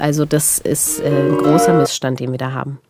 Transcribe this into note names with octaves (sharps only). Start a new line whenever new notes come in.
D#4 A#4
D4 F#4 C#5
B5 C#6
C3 G#3 A#3 F5 E6
F#6